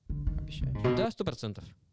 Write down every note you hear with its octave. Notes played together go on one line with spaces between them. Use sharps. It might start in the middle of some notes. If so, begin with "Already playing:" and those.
D3
D#3
C3
G#2
B2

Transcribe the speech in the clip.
Обещаешь? Да, сто процентов.